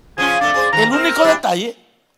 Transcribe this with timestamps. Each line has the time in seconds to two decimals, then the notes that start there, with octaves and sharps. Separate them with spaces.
0.18 F3 C#4 F4 G#4
0.41 F2 A3 D4 D5
0.54 G#4 A#4 C5
0.73 D#3 A#5
0.93 C4 A#4
1.24 G3 D4 E4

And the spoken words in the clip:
El único detalle